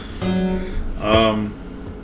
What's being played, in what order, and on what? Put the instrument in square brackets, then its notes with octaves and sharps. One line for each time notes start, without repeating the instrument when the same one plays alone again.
[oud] F#3